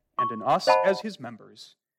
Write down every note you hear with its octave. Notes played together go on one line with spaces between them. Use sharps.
C#6
C5 D#5 F#5 A5 B5